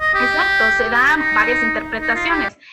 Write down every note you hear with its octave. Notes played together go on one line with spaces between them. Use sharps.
D#5
G4
D#4
D#4
F4
G4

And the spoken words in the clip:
Exacto, se dan varias interpretaciones.